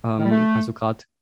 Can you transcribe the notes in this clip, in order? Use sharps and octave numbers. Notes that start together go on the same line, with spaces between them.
D#3
G3
A3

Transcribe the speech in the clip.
Ähm, also gerade